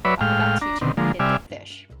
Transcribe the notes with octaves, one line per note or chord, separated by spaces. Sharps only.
F#3 B4 C#5 D5 E5 B5
A2 G#3 F5 G5 F6
D4 A#5
B2 D3 D#3 C4
D3 F3 G#3 A#3
C3 G3 D5 E5 G#5 F6